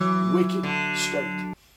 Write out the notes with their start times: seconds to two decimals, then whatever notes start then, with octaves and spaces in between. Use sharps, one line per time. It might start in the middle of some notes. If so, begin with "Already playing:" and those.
Already playing: E3 F#3
0.63 D3